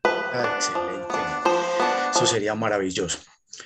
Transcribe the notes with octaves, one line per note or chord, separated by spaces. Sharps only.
F3 B4
B3 D4
F3
B3 D4
F3 C5
B3 D4
F3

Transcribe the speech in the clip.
Ah, excelente. Eso sería maravilloso.